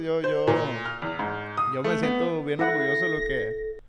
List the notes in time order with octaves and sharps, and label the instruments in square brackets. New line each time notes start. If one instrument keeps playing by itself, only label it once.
[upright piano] C5
A#2
F6
E2
G#2
D#6
A3
B3
[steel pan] E4 F#5 [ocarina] A4 [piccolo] A#6